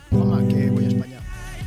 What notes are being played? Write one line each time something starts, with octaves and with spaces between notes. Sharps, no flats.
G#2 B2 G3 B3